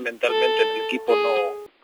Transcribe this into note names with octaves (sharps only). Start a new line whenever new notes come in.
A4
G#4